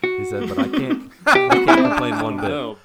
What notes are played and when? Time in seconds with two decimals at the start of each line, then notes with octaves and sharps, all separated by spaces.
0.04 F#4
1.35 G4
1.52 F#4
1.68 E4
1.77 C4
1.85 D4